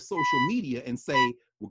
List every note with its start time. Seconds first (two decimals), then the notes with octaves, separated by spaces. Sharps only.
0.18 B5
1.15 B5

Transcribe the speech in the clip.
social media and say, we're